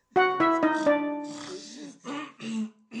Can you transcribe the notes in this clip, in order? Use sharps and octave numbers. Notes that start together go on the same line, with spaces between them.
F#4 F#5
E4 E5
D#4 D#5
D4 D5